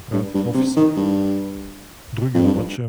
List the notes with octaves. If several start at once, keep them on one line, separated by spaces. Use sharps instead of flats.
G2
G2
C3
D#3
G2
F2
G2